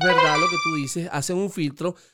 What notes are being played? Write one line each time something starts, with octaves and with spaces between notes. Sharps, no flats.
F#5
B4
C5
B5
D6